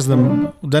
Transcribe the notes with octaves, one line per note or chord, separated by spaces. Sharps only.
D3
C4
C#3
D4